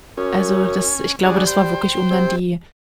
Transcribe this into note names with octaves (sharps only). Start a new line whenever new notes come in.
F#2 C#4
G3 D4 F#4 G#4
C5 G5
C3